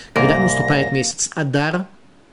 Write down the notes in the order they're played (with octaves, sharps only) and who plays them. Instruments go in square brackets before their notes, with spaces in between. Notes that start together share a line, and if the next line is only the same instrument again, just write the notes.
[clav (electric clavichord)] C2 G#2 [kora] A#3 [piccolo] A#6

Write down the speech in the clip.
Когда наступает месяц Адар,